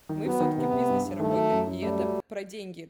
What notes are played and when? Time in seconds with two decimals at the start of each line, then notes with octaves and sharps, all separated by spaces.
0.09 D#3
0.26 F#3 B3
0.40 D#3
0.57 C3 B3
0.72 C3
0.89 G2
1.05 G2
1.20 D#3 A3
1.36 F#3
1.52 F#2
1.67 F#2
1.82 G3 A3
1.99 F#3